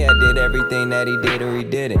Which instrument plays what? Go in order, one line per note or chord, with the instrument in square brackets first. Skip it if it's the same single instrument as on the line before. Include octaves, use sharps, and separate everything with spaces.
[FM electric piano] F6